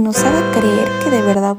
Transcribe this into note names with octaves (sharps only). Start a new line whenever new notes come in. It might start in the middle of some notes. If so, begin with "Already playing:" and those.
A2 G3 B3 C5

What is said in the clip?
nos haga creer que de verdad